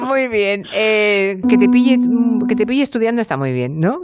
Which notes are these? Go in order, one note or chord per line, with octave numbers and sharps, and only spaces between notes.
B3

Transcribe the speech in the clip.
Muy bien. Eh, que te pille que te pille estudiando está muy bien, ¿no?